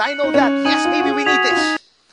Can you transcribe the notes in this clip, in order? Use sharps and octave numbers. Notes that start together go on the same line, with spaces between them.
F#6 C#7 F#7
D#4
C#4
D#4 G#5 D#6 G#6 D#7 F#7
F4
F#4
G#4
F#4 D#6 G#6 B6 F7
F4
D#4